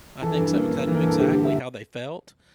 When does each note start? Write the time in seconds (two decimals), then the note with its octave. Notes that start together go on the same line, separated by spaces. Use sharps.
0.22 E3 A4
0.39 G2
0.55 A#3
0.71 G2
0.87 E3
0.94 A#4
1.03 G2 A4
1.20 D3 G4
1.44 E5